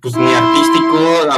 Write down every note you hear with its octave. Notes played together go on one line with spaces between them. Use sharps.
E4 C6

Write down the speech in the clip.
pues ni artístico, a